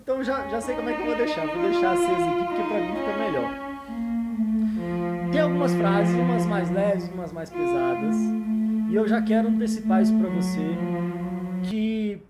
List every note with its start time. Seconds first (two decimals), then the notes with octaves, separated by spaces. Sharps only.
0.22 C#4
0.67 D#4
1.58 F4
2.49 D#4
2.96 C#4
3.87 A#3
4.32 A3
4.79 F3
5.24 F3
6.61 F#3
7.52 F4
7.98 A3
8.44 A3
9.81 A3
10.27 F#3
10.73 F3
11.18 F#3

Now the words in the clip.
então já, já sei como é que eu vou deixar. Vou deixar acesa aqui, porque para mim fica melhor. Tem algumas frases, umas mais leves, umas mais pesadas. E eu já quero antecipar isso para você que